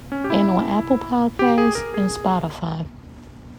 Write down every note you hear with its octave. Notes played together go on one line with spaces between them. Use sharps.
C#4
G4
E4
G4
G#4
A#4
G#4